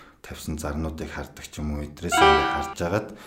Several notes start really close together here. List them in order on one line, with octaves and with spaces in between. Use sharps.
F5 F#5 E4 G4